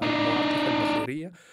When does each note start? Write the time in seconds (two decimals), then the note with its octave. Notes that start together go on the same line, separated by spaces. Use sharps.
0.02 D4 D#4